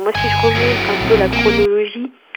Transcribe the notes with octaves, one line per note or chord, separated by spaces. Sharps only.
G1 G#3 G#5
A2 F#3
A#1 C4
A#3